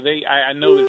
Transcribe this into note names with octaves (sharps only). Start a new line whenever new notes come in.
G4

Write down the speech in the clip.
they I, I know they're